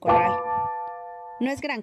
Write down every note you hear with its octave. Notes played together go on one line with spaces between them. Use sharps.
B4 F5 A5 D6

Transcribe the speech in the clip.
corral. No es gran